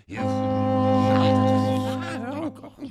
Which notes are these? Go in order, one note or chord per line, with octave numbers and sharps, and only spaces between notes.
G#2 C4